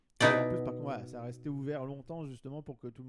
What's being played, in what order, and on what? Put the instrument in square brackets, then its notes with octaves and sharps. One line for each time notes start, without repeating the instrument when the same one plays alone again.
[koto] B2 D#4 E4 D5